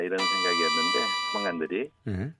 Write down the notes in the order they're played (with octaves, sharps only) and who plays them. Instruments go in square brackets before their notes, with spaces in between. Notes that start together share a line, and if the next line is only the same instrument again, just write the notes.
[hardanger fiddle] B5 D6